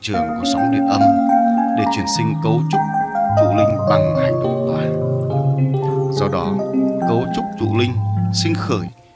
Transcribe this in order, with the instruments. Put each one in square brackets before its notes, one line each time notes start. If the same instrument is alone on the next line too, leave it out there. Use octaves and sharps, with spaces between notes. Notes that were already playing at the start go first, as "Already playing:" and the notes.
[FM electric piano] A#3 F5
C#4
G5
C#4
C#4 F5
A#3 G5
C#4 G#5
G#3 A#5
D#3
D#3
G#3 G5
G5
G#3
F5
G#2
D#5
C3 D#5
D#3 C#5
C3 C#5
A#3 G4
D#3
C3
C#3 G#4
C4
G4
C#3
G3 G#4
G3
D#5
C4
F3 G5
G#3
G#2
G#2
F3
F3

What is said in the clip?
trường có sóng điện âm để chuyển sinh cấu trúc trụ linh bằng hành động tỏa. Do đó, cấu trúc trụ linh sinh khởi